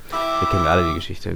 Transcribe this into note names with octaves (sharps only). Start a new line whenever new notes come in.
E4 G4 E5 D6